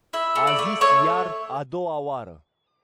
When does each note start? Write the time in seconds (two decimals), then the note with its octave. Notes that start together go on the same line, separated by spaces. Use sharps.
0.13 E4 E5
0.36 A3
0.47 D5
0.59 A3
0.81 A3 C#5